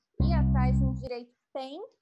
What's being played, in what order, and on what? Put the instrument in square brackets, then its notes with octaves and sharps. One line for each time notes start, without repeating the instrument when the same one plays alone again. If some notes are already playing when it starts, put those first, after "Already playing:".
[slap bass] C2